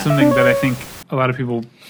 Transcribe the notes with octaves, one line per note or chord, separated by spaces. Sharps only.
E5
D4
C#5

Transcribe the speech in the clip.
something that I think a lot of people,